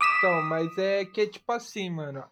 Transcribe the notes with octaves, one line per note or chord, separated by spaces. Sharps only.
D6 D#6 B6 E7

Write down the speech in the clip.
então, mas é que tipo assim, mano,